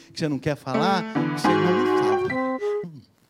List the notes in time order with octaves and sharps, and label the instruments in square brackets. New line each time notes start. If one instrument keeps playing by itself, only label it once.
[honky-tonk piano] A3
D3 E3 B3
[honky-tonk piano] G#2 G#4 C6 [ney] F#4
[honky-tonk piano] G5
[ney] C4 [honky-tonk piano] B6
[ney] G#4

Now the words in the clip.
que você não quer falar, que você, não, não falo também. Hum,